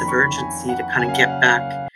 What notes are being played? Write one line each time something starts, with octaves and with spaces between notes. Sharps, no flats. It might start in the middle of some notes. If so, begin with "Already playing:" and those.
Already playing: F2 D#3 A#3 C#4 A#5 B5
C#6
B5
G#5
F#5
C#3 F#3 A#3 C#4 G#5
F5
F#5
F5
F5
F5